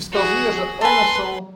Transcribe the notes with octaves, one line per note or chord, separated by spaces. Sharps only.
F#4 G#4
A4 B4 G#5 C6